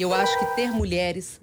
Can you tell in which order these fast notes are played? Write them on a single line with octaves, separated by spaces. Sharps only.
B4 A#4 G5 B5